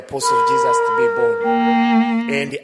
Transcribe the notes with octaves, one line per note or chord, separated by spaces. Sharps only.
A#4 B5
A#3 G5